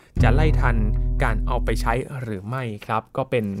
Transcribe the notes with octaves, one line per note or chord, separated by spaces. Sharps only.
F1 B2